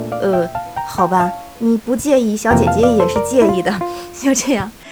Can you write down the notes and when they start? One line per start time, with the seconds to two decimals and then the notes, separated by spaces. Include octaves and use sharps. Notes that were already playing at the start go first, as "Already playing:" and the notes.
Already playing: A#2 A3 D4
0.12 D5 F5
0.33 E5 G5
0.55 F5 A5
0.76 G5 A#5
0.98 G5 A#5
1.20 F5 A5
2.50 F2 C3 E3 A#3 G5 A#5
2.67 F5 A5
2.83 D5 F5
3.00 A4 C5
3.16 A#4 D5
3.42 E4
3.49 F4
3.81 F4